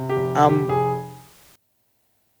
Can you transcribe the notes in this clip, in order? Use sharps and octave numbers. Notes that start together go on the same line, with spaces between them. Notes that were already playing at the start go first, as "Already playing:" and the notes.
Already playing: C3
G4
F1
F1
G4
F1 G#4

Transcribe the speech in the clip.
I'm